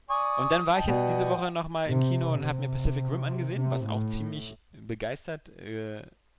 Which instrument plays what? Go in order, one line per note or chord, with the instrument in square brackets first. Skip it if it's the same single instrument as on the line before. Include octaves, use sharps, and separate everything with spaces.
[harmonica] D5 G#5 C#6 [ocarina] D#6
[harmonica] D#5 G5 [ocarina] A5
[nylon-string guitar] B2 G3 [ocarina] F#5
[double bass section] C3
C3
C3
A2